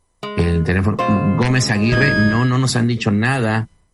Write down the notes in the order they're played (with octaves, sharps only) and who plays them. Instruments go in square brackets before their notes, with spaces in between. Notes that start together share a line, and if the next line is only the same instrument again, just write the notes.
[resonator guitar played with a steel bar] G#3
[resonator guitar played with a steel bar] B2 F4 C5 [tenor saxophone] G#3
[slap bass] F#1 A2 G3 [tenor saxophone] D#4 [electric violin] G#6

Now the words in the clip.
el teléfono. Gómez Aguirre, no, no nos han dicho nada,